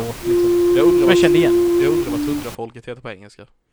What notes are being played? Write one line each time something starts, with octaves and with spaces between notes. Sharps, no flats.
F4
D4